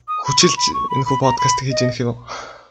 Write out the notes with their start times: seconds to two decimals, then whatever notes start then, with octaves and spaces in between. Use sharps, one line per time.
0.08 D#6
0.25 B5
0.41 C#6
0.57 B5
0.74 C#6
0.90 B5
1.06 B5
1.22 A#5
1.38 B5
1.71 D#5